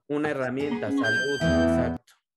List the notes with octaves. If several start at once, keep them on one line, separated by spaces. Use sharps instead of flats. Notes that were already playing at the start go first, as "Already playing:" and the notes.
B3 G#4
G6
E2 E3 A3 B3 C4 E5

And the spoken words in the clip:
Una herramienta, salud, exacto.